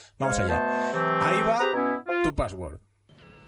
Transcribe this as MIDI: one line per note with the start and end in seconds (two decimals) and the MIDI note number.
0.23 0.45 44
0.23 0.45 56
0.23 0.45 73
0.23 0.45 77
0.49 0.88 47
0.49 0.88 57
0.49 0.88 59
0.49 0.88 72
0.49 0.88 81
0.92 1.51 48
0.92 1.51 52
0.92 1.51 54
0.92 1.51 57
0.92 1.51 60
1.59 1.70 60
1.59 1.70 67
1.59 1.70 68
1.59 1.70 71
1.59 1.70 82
1.73 1.94 47
1.73 1.94 59
1.73 1.94 61
1.73 1.94 64
2.08 2.26 65